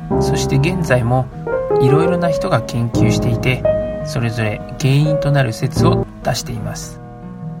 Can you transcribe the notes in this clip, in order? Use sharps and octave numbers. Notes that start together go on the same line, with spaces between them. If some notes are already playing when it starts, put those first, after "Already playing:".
C#2 C3 G3
A#4
C5
G#4
G4
A#4
C5
C#5
A#1 G#2 D#3 G#3
D#5
C#5
A#1 A#2 G3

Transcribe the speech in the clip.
そして現在もいろいろな人が研究していてそれぞれ原因となる説を出しています。